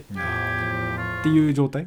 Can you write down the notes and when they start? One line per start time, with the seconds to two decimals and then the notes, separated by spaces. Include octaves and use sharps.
0.17 E2 A2 F3 G4 G#6
0.97 F4 C#6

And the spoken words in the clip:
っていう状態。